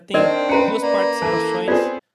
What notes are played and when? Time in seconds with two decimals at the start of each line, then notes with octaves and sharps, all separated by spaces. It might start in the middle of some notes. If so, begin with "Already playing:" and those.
0.14 D#3 C4 D4 A#4 D5 D#5
0.49 C#4 B4 A#5 C#7
0.83 A#3 D5
1.22 E3 E4 A4 A5
1.68 B3 C4 F4 G#4 D5